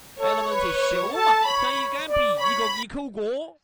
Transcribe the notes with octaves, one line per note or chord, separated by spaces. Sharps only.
A4 C#5
B4
A4 A5
C#5 B5
D5
C#5 B5